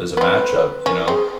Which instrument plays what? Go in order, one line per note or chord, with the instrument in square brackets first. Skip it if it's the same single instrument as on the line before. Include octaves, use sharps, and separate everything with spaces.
[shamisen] B3 [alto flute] A#4
[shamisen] C4 [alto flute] B4
[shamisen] C#4 [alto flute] A#4
[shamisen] C4 [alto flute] G#4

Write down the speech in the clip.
as a matchup. You know,